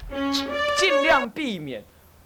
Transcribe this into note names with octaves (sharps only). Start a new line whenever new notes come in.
C#4
D5
C#5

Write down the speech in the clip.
尽量避免。